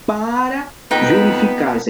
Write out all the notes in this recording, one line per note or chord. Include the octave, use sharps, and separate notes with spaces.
F2 B3 D#4 B4 G5